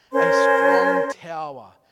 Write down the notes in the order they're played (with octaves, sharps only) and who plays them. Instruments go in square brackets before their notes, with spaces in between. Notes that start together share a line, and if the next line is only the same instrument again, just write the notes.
[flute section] C#4 A#4 C5 C6